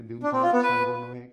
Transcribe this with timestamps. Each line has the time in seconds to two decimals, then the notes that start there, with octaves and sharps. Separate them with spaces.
0.23 D4
0.33 C4
0.43 F4
0.53 B3
0.63 B4